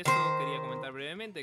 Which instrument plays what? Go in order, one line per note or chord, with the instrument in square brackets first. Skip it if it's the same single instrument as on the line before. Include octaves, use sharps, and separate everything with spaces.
[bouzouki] D#3 C5